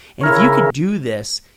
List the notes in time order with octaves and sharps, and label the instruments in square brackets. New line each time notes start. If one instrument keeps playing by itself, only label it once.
[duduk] C#3 [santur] E4 A#4 C#5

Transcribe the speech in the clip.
And if you could do this,